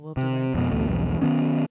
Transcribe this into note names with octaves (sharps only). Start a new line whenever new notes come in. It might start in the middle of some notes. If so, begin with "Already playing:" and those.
C3
F2 B2
A1 D2 B2 A3
B1 E2 G2
D#3 B3 C#4